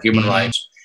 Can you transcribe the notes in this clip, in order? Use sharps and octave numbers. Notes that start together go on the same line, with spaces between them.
A2
A#2